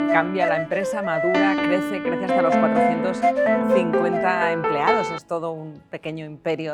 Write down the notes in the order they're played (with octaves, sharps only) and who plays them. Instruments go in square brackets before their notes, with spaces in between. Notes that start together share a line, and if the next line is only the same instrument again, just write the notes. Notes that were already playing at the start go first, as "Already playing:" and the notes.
Already playing: [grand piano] D4 E4
[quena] E5
E5
D5
E5
D5
C5
D5
E5
[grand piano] D4
D4
B3
[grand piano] C4 [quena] F5
[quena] F5
[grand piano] A3
[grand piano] B3 [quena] F5
[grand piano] B3
[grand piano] C4 [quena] F5
[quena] D5
[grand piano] A3 [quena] E5
[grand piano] B3
A3
[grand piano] B3 [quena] C5
[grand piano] G4 [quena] C5
[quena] F5
E5
[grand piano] B4
A4
A4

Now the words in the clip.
Cambia la empresa, madura, crece, crece hasta los 450 empleados, es todo un pequeño imperio